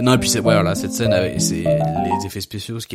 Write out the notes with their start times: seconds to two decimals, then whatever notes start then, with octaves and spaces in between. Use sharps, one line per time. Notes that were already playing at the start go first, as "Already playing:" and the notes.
Already playing: D#5
0.16 G3 B3
0.45 E3 D5 E5
0.76 A3 C4
1.05 A2 C#5 D#5
1.36 E3 G#3 C#4
1.65 D#3 D5 E5
1.80 E5 F#5
1.96 G3 B3 F5 G5
2.11 G#5 A#5